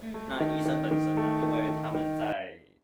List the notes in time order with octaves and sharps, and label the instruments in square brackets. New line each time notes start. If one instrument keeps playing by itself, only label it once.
[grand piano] A3
D#3
D#3
D#3
A3
D#3
D#3
D#3